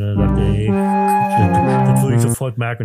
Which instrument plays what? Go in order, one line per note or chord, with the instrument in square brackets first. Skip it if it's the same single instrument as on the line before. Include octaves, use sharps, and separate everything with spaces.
[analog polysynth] B1 D3 G3
[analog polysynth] G3 [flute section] G#5
[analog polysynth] F#2 F3
C3 G3
A#2